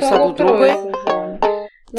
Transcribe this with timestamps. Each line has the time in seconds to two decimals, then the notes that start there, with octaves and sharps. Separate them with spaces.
0.13 G#4 C5 F#5
0.48 C#4
0.69 G3 G4 D#5
0.94 C5
1.07 D#3 C#5
1.42 G#3 A4 A#5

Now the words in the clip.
sad u drugoj. Sezoni. Da.